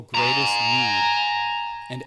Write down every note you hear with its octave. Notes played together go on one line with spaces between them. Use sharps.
G#5 A#5